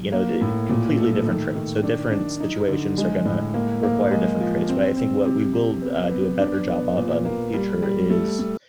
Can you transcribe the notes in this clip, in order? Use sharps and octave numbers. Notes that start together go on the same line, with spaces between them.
A#3
A2
A#2
A3
D#3
D#3
D4
D4
D#4
D3
G#3
A2
A#3
A#3
G#3
F3
C4
C4
C3
C3
B3
B3
D4
B3
A#2
A#3
G3
G3
A3
A3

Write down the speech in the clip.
You know, the, completely different traits. So different situations are going to require different traits. But I think what we will uh, do a better job of in the future is